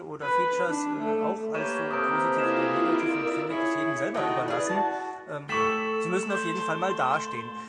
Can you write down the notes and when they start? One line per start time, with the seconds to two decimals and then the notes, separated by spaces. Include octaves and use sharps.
0.23 B4
0.68 D4
1.00 A3
1.54 A#3 G4 B4 C#5 G6 D#7 E7
1.91 C3 A4 A#4 D#6 G6 D7
2.36 E4 F4 D#5 F5 G#5 B6 E7
3.00 A#4 D5 E6 D7
3.51 E4 G#4 C#5
4.14 D#3 A3 F#4 D#5 G5
4.48 G#4 B4 D5
4.69 F#4 A5
5.49 A3 A4 G5 C#6 A6 B6 E7 F#7
6.30 C6 G6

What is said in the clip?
oder Features äh, auch als so positiv oder negativ empfindet, ist jedem selber überlassen. Ähm, Sie müssen auf jeden Fall mal dastehen.